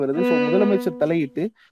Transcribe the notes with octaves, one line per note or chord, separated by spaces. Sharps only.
B3